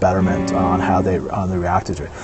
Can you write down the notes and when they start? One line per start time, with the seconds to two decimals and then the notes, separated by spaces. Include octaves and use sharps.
0.16 A2 F#3 G3 C#4